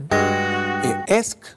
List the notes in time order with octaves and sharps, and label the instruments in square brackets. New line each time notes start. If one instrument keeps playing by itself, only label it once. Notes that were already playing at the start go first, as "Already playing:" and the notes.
[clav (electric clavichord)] G2 [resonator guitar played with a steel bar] G#3 [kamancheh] F#4 [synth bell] G5 A#6